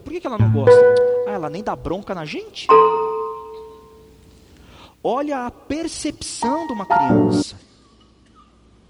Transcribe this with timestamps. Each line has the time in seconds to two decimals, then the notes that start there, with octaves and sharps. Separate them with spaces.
0.39 A2
0.67 B4
2.69 A4 A#5 C6
6.42 A#5
6.90 F5 A5 A#5 F6
7.09 A#1 G2 F#3 D4 A4